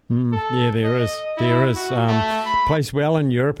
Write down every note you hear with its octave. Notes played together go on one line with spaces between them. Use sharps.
A4
D#5
E4
F#4
A3
B5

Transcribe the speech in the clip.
Mm, yeah, there is. There is. Um, plays well in Europe.